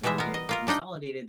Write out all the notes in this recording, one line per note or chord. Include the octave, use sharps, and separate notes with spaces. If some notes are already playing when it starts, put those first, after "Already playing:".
B2 E3 G3 G#3 E5
B3 A#4
D#5
A#3 F4 A#4
G3 D4 D#4 D#5 G5